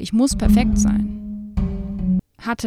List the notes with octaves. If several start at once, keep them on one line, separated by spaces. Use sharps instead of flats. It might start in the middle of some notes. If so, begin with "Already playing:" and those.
G3
G#3
A3
G#3
G3
F#3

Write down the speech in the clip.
ich muss perfekt sein, hatte